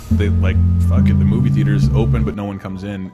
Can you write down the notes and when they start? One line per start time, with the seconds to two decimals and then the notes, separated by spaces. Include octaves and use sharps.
0.11 F2 A3
0.54 F2
0.97 C#3 G3
1.40 C#3
1.83 C2 A3